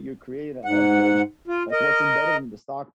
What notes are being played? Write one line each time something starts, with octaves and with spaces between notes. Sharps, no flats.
G#2 F#5
F4
A#4 D#5